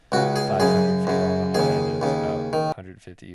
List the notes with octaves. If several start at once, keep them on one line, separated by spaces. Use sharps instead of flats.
C#2 C#3 F#4
G#4
F#2 C#3 G#4
F#2 C#3
D#2 C#3 G#4
D#2 C#3
D#3